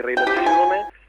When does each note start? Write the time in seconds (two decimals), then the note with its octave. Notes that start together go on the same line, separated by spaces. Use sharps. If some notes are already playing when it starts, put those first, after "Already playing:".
0.17 G5
0.27 G4
0.37 F4
0.46 G#5